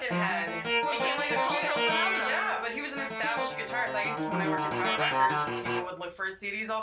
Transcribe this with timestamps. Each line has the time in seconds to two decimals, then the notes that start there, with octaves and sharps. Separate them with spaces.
0.10 F3
0.29 G3
0.47 A3
0.65 A#3
0.83 D4
1.00 C4
1.18 D4
1.30 A#3
1.36 C4
1.50 D4
1.63 D4
1.76 A#3
1.89 A3
2.97 A3
3.10 A3
3.23 D4
3.37 C4
3.50 D3
3.68 C3
3.86 C3
4.04 D3
4.17 D#3
4.31 F3
4.44 D#3
4.57 D3
4.71 A#2
4.84 A3
4.98 D3
5.11 C3
5.30 D3
5.47 A#2
5.65 A#2